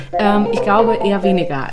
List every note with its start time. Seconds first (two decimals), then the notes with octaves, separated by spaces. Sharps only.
0.13 F3 F4
0.24 G4
0.35 C#3 G#4
0.46 A#4
0.57 C3 B4
0.79 C3 A#4
1.00 A3 A4
1.23 F3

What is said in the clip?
ähm, ich glaube eher weniger.